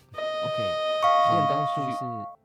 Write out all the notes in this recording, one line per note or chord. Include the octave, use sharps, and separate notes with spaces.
D#5
F5 C#6